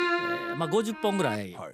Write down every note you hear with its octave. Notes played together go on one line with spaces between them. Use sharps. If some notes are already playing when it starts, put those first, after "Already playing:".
Already playing: F4
D#4